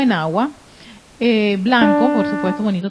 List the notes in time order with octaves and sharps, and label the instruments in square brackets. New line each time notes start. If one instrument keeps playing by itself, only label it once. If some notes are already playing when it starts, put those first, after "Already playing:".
[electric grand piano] D4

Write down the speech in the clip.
enagua, eh, blanco, por supuesto, bonito,